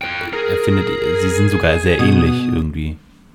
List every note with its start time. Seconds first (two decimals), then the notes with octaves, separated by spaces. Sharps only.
0.01 F4 G5
0.33 G#4 A#4
1.99 B2 D#6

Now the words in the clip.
er findet, sie sind sogar sehr ähnlich irgendwie.